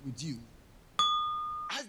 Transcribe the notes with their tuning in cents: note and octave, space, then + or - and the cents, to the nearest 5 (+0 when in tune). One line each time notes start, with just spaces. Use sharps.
D#6 -30